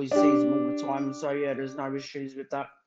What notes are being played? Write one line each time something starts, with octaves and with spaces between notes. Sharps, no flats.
D4 G4